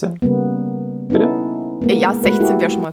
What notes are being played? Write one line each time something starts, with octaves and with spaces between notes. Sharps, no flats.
C#3 G3 A#3 B3
B3 C#4 D#4 E4 A4
G#3 A#3 B3
G#3 A3 F#4 B4
E4 F#4 G4 A4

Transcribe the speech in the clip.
15. Bitte? Äh, Ja, 16 wäre schon mal